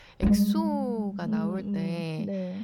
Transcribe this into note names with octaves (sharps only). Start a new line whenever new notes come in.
G3 G#3